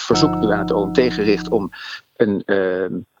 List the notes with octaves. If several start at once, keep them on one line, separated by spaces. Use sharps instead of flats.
G1 F3 D#4 F#5 E6